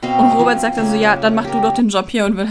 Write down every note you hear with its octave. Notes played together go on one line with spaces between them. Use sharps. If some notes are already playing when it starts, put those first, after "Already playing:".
B2 C4 D#5 F5
F3 C4
C#3 A#3
G4 A#4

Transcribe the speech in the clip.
Und Robert sagt dann so, ja, dann mach du doch den Job hier und will